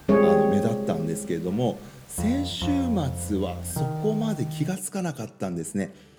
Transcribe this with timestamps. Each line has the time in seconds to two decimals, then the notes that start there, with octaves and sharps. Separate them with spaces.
0.08 F3 G3 G#3 C4 G#4 C#5
2.18 F2
2.62 F2
3.76 D#3